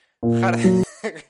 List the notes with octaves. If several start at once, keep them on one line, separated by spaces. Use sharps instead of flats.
A#2
F#3